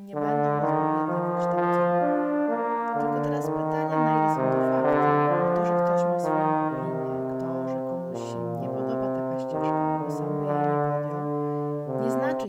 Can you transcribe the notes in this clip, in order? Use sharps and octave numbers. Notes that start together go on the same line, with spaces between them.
D3
D#3
F3
F3
D4
A#3
D3
D#3
D#3
C3
D3
F3
D#3
C3
A#2
C3
D#3
D3
D3
D3
C3